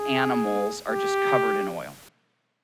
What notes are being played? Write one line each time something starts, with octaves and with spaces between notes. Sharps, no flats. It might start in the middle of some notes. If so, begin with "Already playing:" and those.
Already playing: G#4
G4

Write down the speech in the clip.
animals are just covered in oil.